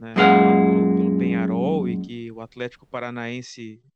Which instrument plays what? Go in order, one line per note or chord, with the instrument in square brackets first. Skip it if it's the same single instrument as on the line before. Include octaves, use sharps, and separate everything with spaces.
[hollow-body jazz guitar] F#2 A#2 G#3 B3 F5 F#5